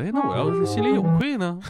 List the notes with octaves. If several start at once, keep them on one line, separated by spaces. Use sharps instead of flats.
C#4
B2
G4
G#2
G#4
G3
E3